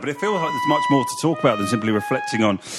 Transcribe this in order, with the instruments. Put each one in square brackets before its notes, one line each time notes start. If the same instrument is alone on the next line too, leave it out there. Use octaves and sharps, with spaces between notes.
[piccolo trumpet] B5
D#5
G#5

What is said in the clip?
But it feels like there's much more to talk about than simply reflecting on